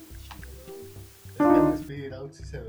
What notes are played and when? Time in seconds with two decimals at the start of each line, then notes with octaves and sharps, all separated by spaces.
1.40 D4
1.45 F4
1.50 D#4